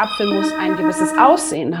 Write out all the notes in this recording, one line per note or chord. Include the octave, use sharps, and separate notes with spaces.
D#6
D#4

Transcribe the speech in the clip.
Apfel muss ein gewisses Aussehen